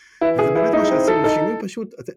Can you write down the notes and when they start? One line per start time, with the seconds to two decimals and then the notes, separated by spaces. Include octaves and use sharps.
0.21 E3 E4
0.39 G#4
0.56 E4
0.73 G#3 D#4
0.90 C4
1.08 A4
1.24 D#4 A4